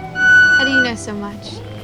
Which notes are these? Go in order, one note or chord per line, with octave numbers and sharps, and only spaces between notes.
F#6